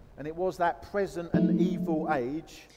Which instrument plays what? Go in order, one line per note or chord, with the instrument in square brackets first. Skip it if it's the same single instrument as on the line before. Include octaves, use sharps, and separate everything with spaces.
[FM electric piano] F3 F#3 A3 D#4 E4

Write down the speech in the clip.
And it was that present and evil age.